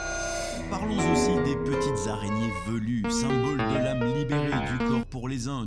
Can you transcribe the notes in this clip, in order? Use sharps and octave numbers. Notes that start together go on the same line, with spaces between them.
E2
C4 D4 E4 F#4 G#4
A#3
G2 A4 C5
C#5
A#3
G4
A2
D#5
A#4
D3
C#2
A#3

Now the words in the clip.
Parlons aussi des petites araignées velues, symbole de l'âme libérée du corps pour les uns,